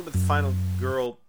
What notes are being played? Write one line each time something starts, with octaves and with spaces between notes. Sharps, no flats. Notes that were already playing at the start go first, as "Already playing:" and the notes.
F#2